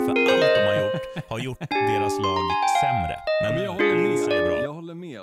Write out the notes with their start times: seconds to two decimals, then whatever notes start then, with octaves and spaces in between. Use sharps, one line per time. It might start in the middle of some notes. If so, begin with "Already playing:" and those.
Already playing: C4 F4 G#4
0.16 A#4
0.28 C5
0.42 D#5
0.55 C5
1.71 D4 G4 G#5
2.24 C6
2.36 A#5
2.50 G#5
2.63 G5
2.75 F5
3.27 D#5
3.79 D4 F4 G#4
4.31 D5